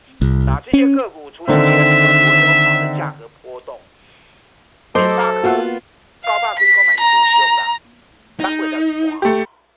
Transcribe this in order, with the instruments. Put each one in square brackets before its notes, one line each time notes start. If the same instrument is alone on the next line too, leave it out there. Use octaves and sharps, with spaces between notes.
[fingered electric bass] C2
C#4
[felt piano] D3 D#3 C4 [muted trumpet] E5
[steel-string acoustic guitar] F#3 A3 [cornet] A4 [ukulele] C5 [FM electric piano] D#5 D6
[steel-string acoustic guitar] A#3 B3 F4 [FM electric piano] F#4 F#5
[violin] F5
B6
A#5
[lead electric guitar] D#4
[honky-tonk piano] A3 G4